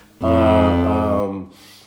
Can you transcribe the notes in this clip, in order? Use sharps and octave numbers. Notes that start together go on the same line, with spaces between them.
F2